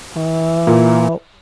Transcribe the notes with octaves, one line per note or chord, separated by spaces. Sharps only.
A#2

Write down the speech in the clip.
eh